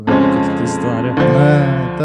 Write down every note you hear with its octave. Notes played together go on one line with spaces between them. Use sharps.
F2 C#3 F3 G#3 C#4
D2 D3 F3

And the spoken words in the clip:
objavil? Kot ti si to naredil. Ne, to